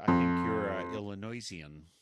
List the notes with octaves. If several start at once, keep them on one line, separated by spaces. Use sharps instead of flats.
F2